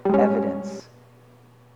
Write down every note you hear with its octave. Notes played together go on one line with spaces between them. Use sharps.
G3 G#3 C#4